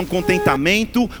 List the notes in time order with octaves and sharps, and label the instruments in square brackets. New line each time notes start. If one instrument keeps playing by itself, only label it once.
[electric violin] G#4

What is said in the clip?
um contentamento